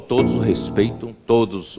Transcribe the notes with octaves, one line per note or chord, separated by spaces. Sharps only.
D#1 A#1 F3 A#3 E4 C#7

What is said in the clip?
todos respeitam, todos